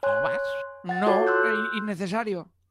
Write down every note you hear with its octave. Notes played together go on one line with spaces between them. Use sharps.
C#5 G#5 C6 F#6
F#5 A6
F4 F#4 A4 C#5 A5 D6
C6 E6 F#6 G6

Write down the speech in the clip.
¿Algo más? No, eh, innecesario.